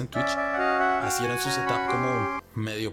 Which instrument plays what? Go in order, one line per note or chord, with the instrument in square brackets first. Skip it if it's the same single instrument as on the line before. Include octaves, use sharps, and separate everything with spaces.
[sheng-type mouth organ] C#4 D5 E5
D5 E5
F#5
F#4 D#5 F5
E5 F#5
F#4 F5 G5
F#5 G#5
C#4 G#5 A#5
B5 C#6
G4 C6 D6